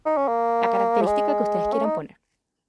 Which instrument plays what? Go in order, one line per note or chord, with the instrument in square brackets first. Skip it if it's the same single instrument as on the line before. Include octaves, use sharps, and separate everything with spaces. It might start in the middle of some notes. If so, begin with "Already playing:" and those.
[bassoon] D#4
C#4
A#3
F3
G#3
C#4
D#4